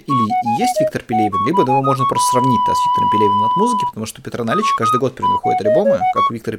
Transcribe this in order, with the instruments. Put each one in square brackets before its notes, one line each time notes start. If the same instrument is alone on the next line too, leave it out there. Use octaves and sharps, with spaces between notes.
[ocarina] C#6
F#5
G#5
F#5
D#5
F#5
C#6
B5
G#5
D#6
C#6
B5
D#6
C#6
D#6
B5
F#5
D#5
C#5
F#5
C#6